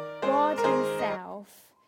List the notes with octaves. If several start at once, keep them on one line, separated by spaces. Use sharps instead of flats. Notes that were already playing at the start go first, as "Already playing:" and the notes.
Already playing: D#3 A#4 D5
G#3 G#4 C5
A#4
D#3 G#4 C5
D#5